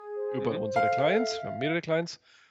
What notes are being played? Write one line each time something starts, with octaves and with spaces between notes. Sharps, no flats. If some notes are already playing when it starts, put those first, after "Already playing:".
Already playing: G#4
C5
C5
A4 F5
E5
E5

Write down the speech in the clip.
über mhm. unsere Clients. Wir haben mehrere Clients.